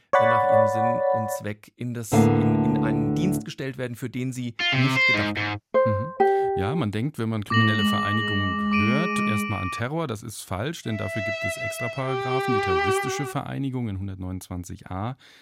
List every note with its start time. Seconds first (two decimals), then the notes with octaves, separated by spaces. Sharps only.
0.13 C#5 D5 F#5 B5 A6
2.12 D2 A2 D3 A#3 B3 F5
4.60 F4
4.72 C3
4.97 C5
5.14 G#2
5.37 G#2
5.74 C5
6.20 G4
7.50 A2 D6 A#6 F#7
7.79 G#3 F#7
8.72 D6 D7 D#7
10.90 E5
12.06 G4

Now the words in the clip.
äh, nach ihrem Sinn und Zweck in, das, in, in einen Dienst gestellt werden, für den sie nicht gedacht waren. Mhm. Ja, man denkt, wenn man kriminelle Vereinigungen hört, erstmal an Terror. Das ist falsch, denn dafür gibt es Extraparagraphen. Die terroristische Vereinigung in 129a.